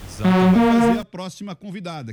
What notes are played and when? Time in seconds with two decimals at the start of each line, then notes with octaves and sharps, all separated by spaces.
0.25 F#3
0.56 A#3